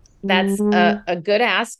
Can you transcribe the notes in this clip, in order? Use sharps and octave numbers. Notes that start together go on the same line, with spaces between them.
G3
G#3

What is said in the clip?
that's a, a good ask.